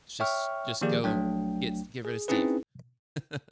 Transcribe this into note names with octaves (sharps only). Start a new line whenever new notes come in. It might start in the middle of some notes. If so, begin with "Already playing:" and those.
C#5 E5 G5 C#6 F6
D#3 F3 A#3 G4 G#4 D5
A#1 F#3 A3 D4 G5
G#4
C4 C#4 D#4 E4 G#4 B4